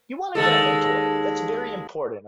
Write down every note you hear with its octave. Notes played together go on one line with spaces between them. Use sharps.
D#2 G#3 A4